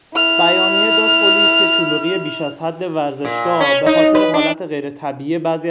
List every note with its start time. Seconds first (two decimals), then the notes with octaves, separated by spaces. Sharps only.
0.14 E4 F6
3.25 A#2
3.60 C#4
3.86 D#4
4.15 B4
4.34 D4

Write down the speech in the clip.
بیانیه داد پلیس که شلوغی بیش از حد ورزشگاه به خاطر حالت غیر طبیعی بعضی